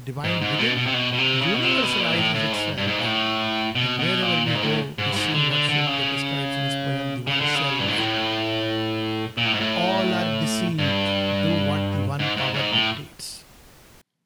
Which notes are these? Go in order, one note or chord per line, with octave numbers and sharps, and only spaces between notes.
G#2
G#2
B2
B2
C3
B2
B2
C3
C#3
B2
C3
B2
A#2
G#2
A2
A2
G#2
G2
G#2
A#2
A2
B2
B2
A#2
A#2
G#2
A2
G#2
G2
G#2
D3
D3
D3
C#3
C#3
D3
C#3
G2
G#2
A2
A#2
A2
G#2
A2
G2
G#2
G#2
G#2
A2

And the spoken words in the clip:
divine within universalizes itself. And wherever we go, we see what Sri describes in his poem, The One Self. All are deceived, do what the one power dictates.